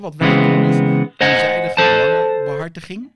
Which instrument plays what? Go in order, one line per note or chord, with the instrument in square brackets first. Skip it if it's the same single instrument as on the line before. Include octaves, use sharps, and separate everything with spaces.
[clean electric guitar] C#3 E3 G3 G#3 B3 C4
C5 D#5 F#5 G#5
A4 C5 A5